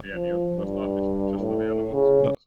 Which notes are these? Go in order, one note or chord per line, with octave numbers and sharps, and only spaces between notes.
F3
G2
A2
C#3